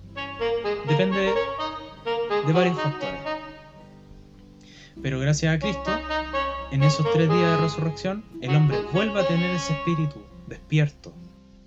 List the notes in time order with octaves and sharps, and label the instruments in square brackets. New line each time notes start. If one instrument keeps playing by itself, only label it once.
[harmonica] C#4 C#5
A#3 A#4
G#3 G#4
A#3 A#4
C#4 C#5
A#4
C#4 C#5
D#4 D#5
A#3 A#4
G#3 G#4
F#3 F#4
D#4
C#4
D#4
C#4
D#4
D#4
C#4 C#5
C#4 C#5
A#3 A#4
G#3 G#4
F#3 F#4
G#3 G#4
C#4 C#5
C#4 C#5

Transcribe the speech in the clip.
Depende de varios factores. Pero gracias a Cristo, en esos tres días de resurrección, el hombre vuelve a tener ese espíritu despierto,